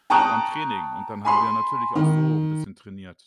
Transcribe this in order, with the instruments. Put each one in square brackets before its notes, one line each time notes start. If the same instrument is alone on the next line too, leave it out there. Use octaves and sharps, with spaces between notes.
[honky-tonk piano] G5 A5 A#5 C#6 D#6 F#6
G#5 B5 C6
D#3